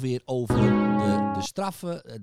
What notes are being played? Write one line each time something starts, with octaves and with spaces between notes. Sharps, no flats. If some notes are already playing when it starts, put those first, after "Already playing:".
G#2 B2 C#4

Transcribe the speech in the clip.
weer over de, de straffen,